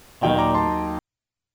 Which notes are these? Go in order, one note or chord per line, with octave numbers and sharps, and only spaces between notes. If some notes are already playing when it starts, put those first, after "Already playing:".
D#2 D#3 F#3 D#5 G5
A#5 D6
A5 C6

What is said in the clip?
Um,